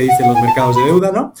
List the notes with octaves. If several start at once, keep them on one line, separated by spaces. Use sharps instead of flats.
F#5
F#5
G#5
A5
A#5
B5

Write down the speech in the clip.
dicen los mercados de deuda, ¿no?